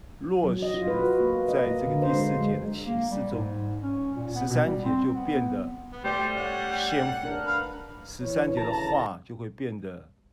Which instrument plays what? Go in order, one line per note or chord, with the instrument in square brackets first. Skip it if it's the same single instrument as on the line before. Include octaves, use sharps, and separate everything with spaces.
[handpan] F#3
D#5
F4
B4
F#4
A#3
D#5
A#3
D3
C5
G#3
G#3
[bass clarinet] A#3
G3
G#2
C#4
A#2
B3
B2
G3
C4
B3
[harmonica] B3
[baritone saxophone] G3 [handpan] A3 D5 [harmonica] C5
[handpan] C#5 [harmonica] F#5
[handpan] D4 A#4
[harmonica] B4 F5
[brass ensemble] E3 C#5
[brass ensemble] D2 C#3 E3 [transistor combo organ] A5 A#5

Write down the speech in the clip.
落实在这个第四节的启示中，十三节就变得鲜活，十三节的话就会变得